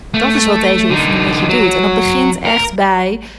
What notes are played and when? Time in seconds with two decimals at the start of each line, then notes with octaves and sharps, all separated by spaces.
0.14 A3
0.90 D3 D#4
1.49 F#3
2.45 A#4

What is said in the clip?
Dat is wat deze oefening met je doet. En dat begint echt bij